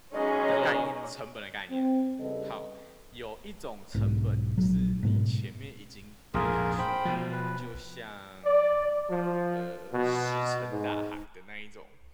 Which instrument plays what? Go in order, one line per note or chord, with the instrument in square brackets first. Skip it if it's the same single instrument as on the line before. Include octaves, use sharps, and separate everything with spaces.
[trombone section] B1 G#3 D#4 [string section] C#4 G#4 [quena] D#5
[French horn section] C4
E2 C#3 G3 A4 B4 D#5
[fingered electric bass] B1 G#2
A#1 F#3
G#2 B2
[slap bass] A#1 F2 G#2 [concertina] F4 G#4 A#4
[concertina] C5 G5 B5
[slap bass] B2 F3
[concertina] B4
[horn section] D5
F3
B2
G#2